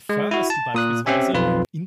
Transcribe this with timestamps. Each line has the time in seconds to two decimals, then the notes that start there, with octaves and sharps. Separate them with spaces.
0.09 G#3
0.31 E4 F#4
0.50 A5
0.74 A#2 D#6 F#6
1.06 C4 C#4 G4 E5 G#5
1.33 B1 F2 F4 B4